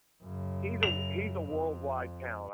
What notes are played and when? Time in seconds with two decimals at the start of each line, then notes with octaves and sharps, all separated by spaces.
0.23 F#2 C#3
0.83 F7
1.48 F2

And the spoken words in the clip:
he's a he's a worldwide talent.